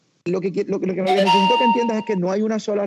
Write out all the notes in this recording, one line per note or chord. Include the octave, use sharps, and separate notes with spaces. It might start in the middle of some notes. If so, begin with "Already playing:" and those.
F#5
D5
A#5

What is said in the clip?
lo que, lo, que, lo que necesito que entiendas es que no hay una sola